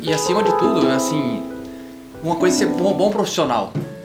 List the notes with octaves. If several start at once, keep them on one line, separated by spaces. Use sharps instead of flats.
G#4 B4
A4 C5
A4
G#4 B4
C4 E4
C4 E4
E4
D4
C4
B3 D4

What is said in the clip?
E acima de tudo, assim, uma coisa é ser bom, bom profissional.